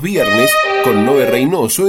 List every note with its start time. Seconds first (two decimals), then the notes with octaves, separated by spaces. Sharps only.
0.18 D#5
0.67 G4
1.13 C#5